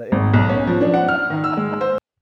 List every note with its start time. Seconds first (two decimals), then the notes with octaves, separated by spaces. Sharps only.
0.12 G#1
0.33 B1
0.49 C#4
0.67 F3
0.81 D4
0.94 F#5
1.08 F6
1.30 D#3
1.44 E6
1.57 G#3
1.81 C5